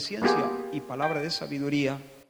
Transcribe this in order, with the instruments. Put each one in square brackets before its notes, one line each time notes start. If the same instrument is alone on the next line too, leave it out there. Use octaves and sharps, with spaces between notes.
[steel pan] A#3 B3 F4 G4 G#4
G5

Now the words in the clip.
ciencia y palabra de sabiduría,